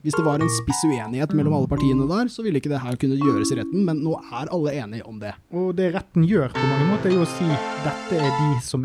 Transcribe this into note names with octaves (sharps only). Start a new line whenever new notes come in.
G#4 A#4 A5 C6 C#6 F6
A#2 E4 A#4 C#6 D6 A#6
F#5 G#5 A#5 B5
G3
A2 D#3 F#3 G#3
G#1 D3 D4 C6
C#4 E4
A2 C3 E3 A4
C4 A4 D#5 F5 D#6
A3
A5 B5